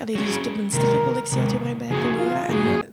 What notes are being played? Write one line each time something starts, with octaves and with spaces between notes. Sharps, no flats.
F#3 C#4 G#4
C3 D#3 G#3 A#4
C3 D#3 G#3
C#3 F3 A#3 D#4 F#4 G#4
F4
C#3 F3 A#3 D#4 F#4 G#4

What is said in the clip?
Allee, dus ik heb een stickercollectie uitgebracht bij Colora. En Ja.